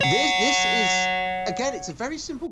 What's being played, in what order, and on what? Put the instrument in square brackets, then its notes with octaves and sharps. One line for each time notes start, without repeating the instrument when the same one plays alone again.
[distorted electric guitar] C#5 F#5